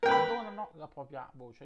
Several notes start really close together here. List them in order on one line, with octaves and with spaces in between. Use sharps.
A#4 G5 B4 B5